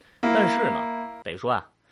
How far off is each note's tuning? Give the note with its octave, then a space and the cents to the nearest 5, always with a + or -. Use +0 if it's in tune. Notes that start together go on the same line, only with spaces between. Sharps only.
A#3 +0 E4 +0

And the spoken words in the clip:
但是呢。得说啊，